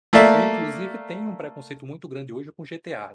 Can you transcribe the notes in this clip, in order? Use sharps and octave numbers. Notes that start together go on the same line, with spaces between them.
A3 A#3 A4 D5 E5